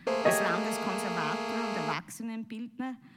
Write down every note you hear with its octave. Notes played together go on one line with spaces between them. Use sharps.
A3 A#3 G#4 C5
G4 C#5 D#5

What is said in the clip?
als Landeskonservator und Erwachsenenbildner,